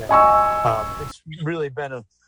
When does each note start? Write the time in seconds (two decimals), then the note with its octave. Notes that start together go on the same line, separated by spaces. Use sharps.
0.09 D#5 G#5 C#6 E6